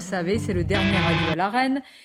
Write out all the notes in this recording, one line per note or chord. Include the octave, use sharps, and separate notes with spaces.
G2 D3
G1 C#2
D2 E4
E3 F3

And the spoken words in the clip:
savez, c'est le dernier adieu à la reine